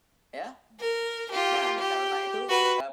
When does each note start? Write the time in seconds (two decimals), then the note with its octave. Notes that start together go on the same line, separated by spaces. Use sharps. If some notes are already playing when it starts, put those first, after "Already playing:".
0.81 A#4
1.31 F4 G4
1.79 G4
2.49 F#4 B4